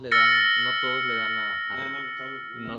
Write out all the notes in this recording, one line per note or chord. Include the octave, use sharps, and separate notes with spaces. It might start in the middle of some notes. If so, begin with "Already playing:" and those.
E6 F6 A6 A#6 C#7